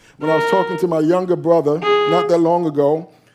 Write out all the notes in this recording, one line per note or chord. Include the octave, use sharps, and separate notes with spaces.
A#4
G#4